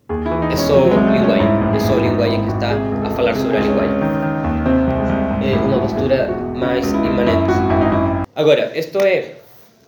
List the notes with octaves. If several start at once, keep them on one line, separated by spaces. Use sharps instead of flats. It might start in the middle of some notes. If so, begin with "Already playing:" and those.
D#2 G#4
E4
E3
D#4
E1
C#4
C3 F#3
F#3
C2 G#3
A3
C2
C#4
G#2 E4
A1
G#4
A1 E4
G#2 D#4
G#1 E4
G#1 F#4
C3 G#4
C#2
A4
C#2
C3 G#4
G#4
C#2
C#4
C#2
C#4
D#3
D#3
D#2
C3 C4
C2
G#3
C2
G#2
A1 E4
A1 F#4
E2 G#4
E1
F#4
E1
C#3 F#4
C#2
E4
C#2
F#2 E4
G#1 F#4
G#1 E4
D#4
F#2 E4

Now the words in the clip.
É só a linguagem que está a falar sobre a linguagem. É uma postura mais imanente. Agora, isto é